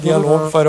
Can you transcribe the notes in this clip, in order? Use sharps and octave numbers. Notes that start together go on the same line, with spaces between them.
F3
G3
D#3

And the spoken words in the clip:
dialog for